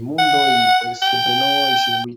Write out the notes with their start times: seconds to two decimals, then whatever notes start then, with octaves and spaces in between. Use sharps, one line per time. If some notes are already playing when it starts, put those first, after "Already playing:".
0.19 F#5
1.02 G5